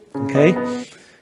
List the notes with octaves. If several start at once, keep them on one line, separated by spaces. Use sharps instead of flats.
C#3
B3 D#5
B3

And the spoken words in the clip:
okay?